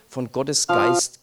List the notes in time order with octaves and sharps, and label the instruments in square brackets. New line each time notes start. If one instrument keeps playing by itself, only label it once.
[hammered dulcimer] F3 [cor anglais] F5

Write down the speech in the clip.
von Gottes Geist